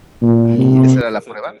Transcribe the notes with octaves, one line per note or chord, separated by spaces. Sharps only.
A#2
C3